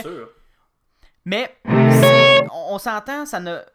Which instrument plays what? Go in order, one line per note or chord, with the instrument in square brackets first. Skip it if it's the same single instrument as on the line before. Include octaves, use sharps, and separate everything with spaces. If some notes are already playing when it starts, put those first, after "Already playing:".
[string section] C3 D#3 A3
[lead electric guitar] C#5